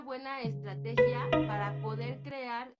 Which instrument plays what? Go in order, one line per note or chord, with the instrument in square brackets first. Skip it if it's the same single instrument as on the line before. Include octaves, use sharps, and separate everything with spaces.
[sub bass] C#3
[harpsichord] B4
D#4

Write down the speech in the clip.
buena estrategia para poder crear